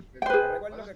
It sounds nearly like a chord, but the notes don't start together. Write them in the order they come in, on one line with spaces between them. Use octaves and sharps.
G5 C5 B4 G#4